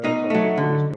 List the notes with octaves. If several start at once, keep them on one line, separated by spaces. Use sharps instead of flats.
B2 D#4
F#3 A3
D3